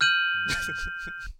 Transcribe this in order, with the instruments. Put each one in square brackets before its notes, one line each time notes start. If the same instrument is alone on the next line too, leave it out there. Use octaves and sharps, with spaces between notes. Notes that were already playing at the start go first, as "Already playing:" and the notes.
[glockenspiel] F6 G6 D#7 F#7